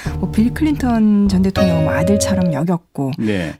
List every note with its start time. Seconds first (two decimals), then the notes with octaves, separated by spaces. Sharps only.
0.05 D1 D#2 D3
1.26 B1 F#2
1.56 F2 G#2 C4 F#4 C#5 D#5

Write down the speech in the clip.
뭐 빌 클린턴 전 대통령은 뭐 아들처럼 여겼고 네.